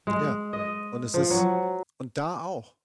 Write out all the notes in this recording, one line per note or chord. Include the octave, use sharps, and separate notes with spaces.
G#3
D#5
F3
F#3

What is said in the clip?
Ja, und es ist, und da auch.